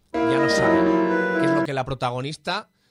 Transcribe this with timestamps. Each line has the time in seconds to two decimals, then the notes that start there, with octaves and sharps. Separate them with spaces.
0.14 A#3 E4
0.39 D#5
0.50 G3
0.57 F#3
0.62 F3 E4
0.74 F#3
0.86 F3 E4
1.09 B4
1.33 E4